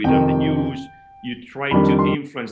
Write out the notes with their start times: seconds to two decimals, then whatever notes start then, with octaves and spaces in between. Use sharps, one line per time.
0.04 F2 C3 D#3 G5
1.71 F2 D#3 G3 D4 B5
1.99 C6